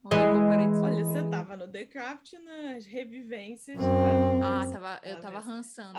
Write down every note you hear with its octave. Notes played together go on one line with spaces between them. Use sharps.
E3 G#3 D#5
F#2 C4